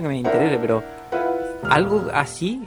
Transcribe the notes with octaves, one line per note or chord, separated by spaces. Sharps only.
D4 E4 A#4 C5 E5 F#5
E4 F4 B4 F#5
D#1 F6